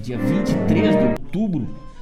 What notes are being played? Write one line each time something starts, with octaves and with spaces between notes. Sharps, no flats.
A#2 G3 C4 D4
G#2 D#3 F#3 A3
A#2 G3 A#3 D#4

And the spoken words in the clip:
Dia 23 de outubro,